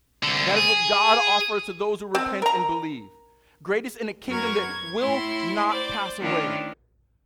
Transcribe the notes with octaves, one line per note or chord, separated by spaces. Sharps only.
C2 D3
G#4
C4
A#4 A#5
F#2 B3 F#4 A#4 C#6 G#6
G#6
A2 E4 C6
C5 D5
D#3 A3 C#4 D4 E4 F4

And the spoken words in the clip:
That is what God offers to those who repent and believe. Greatest in a kingdom that will not pass away.